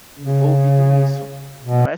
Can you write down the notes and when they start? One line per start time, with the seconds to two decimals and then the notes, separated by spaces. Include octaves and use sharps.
0.21 C#3
1.62 B2